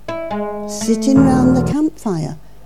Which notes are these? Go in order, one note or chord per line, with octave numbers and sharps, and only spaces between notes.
E4
G#3
A3
E1 B1 F6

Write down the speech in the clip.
Sitting round the campfire,